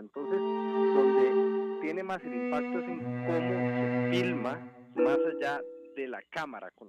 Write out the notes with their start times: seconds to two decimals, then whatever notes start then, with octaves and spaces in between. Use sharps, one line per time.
0.19 A3 G4 A#5
2.23 B3
2.99 B2
4.96 D4 E4 B4